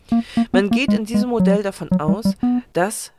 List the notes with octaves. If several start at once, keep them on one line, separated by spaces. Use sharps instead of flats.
A#3
A#3
B3
A#3
G#3
G#3
F#3
F#3
G3
G3
B3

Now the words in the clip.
Man geht in diesem Modell davon aus, dass,